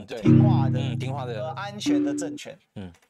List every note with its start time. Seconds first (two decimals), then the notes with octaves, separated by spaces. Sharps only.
0.25 G#2 C3 E3 A#3 D#4 F4
1.86 D4 F#4